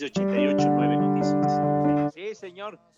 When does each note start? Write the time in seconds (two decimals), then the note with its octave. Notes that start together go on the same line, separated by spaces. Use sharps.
0.16 G3
0.37 D4
0.58 D3
0.79 D3
1.00 G3
1.21 D4
1.43 D3
1.63 D3
1.85 D4